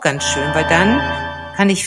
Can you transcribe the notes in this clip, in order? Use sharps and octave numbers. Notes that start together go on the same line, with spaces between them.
E2 C#3 D5 A5 G6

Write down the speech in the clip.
ganz schön, weil dann kann ich